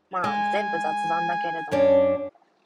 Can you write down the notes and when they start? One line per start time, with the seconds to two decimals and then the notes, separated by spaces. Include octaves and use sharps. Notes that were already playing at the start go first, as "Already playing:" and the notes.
0.24 G#3 G#5
1.71 F#2 C#4 D4